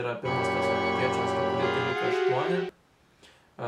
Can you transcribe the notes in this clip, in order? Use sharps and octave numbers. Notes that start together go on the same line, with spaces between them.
F#2 A#2 G4 C#5 B5 C#6
F4 G#4
F#4 G4 F#5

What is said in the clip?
yra 1 tesalonikiečiams 4.13.8,